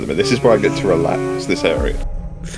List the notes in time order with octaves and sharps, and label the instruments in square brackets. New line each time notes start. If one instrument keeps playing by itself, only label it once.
[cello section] C#3 [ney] G4
[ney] F#4
E4
E4
F#4
D4